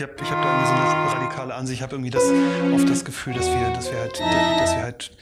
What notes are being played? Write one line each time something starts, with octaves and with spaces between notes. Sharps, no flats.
D#3 F4
F3 C#4 B4
E2 F#4
C5
F2 D#4 E4 E5 A5 A#6